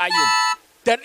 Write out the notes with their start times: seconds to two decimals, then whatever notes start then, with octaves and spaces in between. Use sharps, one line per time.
0.10 A5
0.14 B5
0.18 E6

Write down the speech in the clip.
Ayub. Dan